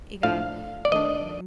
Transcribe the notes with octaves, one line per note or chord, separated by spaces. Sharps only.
A2 F3 A3 D4 F5
D5
D#3 A3 D4 D#5